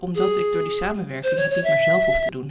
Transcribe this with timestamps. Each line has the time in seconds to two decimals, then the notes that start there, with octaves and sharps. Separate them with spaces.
0.15 G#4
1.23 C5
1.36 C#5
1.51 C#5
1.64 E5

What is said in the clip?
Omdat ik door die samenwerking het niet meer zelf hoef te doen.